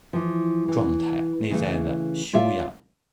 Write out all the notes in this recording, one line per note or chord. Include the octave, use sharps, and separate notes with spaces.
E3 F3
E3
C#3 E3 A3
F4 C#5 D5 E5 F5